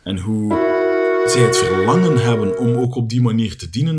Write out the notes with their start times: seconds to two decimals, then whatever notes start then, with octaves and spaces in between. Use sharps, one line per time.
0.51 E4 F#4 A#4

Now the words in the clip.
En hoe zij het verlangen hebben om ook op die manier te dienen.